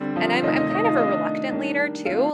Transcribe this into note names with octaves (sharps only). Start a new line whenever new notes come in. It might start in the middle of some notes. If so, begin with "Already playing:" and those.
Already playing: D3 G3 C4
F3 F4
C3 D#3 A3 C4 D#4 D#5
D#4 D#5
D#4 D#5
F4 F5
D#3 A3 D4 D#4 D#5
D#3 G3 A#3 D4
D#3 A3 C4 F4 F5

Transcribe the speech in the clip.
and I'm I'm kind of a reluctant leader too.